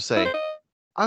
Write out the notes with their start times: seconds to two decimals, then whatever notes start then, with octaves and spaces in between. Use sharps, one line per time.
0.17 E4
0.25 C5
0.34 D#5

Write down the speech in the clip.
say, I